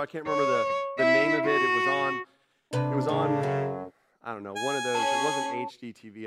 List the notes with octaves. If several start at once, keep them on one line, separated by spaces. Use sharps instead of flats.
C#5
E4 E5
F#4
C3 D4 B4
A2 C#3
F#2 F#3
G#5
C#4 G#4 A5